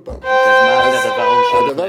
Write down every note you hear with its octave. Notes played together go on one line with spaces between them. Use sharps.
C5 G5
B4